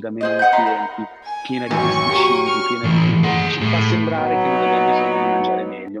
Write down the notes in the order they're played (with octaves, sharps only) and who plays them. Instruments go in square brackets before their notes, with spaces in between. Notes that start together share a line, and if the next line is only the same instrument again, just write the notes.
[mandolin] G#4 C5 D#5
D#5 F#5 B5 G6
D#4 F4 B5 C6
A#4
[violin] G#5
[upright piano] A1 F#2 D#3 [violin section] C#6
[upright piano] F#3 G4 [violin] A#3 D#7
[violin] C#6 F6
[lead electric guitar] A2 E3
G#4 F#5
A2
[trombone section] F#3 B3 D#4